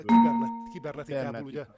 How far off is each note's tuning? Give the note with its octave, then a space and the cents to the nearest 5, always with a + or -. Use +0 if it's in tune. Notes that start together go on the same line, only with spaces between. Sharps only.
A#3 -10